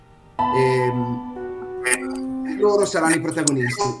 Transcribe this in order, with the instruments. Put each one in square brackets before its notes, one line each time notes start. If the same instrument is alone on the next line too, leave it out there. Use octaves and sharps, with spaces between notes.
[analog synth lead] B3 [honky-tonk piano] A5 B5
[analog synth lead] F#4
C4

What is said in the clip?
E, ehm, loro saranno i protagonisti.